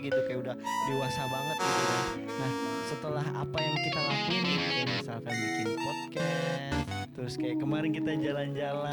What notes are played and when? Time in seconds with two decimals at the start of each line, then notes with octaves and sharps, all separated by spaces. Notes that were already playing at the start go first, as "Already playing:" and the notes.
0.12 C5
0.66 A#5 B5
0.90 A5
1.59 F3 F#3 A#3
2.28 A#3
3.58 A#5
3.77 F5
3.93 C#5
4.11 G#3
4.31 A#3
4.45 D3
4.58 F2
4.70 C#4
4.87 G2
5.30 F#5 A#6 C7
5.66 A#4
5.77 A5 A#5
6.17 E3 C5
6.72 D#2 A#3 D4
6.87 G2 F#5
7.38 D#4